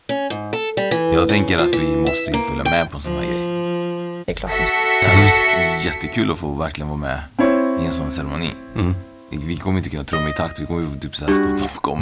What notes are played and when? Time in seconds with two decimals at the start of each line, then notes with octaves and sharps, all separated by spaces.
0.09 C#4
0.30 G#2
0.53 A4
0.77 G3
0.91 E3
1.29 C#3
1.59 F3
1.73 E3
2.06 E5
2.34 A#3
2.65 G5
3.04 F3
4.48 F#4 A4 E5 B6 C#7
7.39 C4 E4 C#5
10.13 D#5
11.28 G2 F#4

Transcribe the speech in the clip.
Jag tänker att vi måste ju följa med på en sån här grej. Det är klart ni ska. Det hade varit jättekul att få verkligen vara med i en sån ceremoni. Vi kommer inte kunna trumma i takt, vi kommer ju typ såhär stå bakom.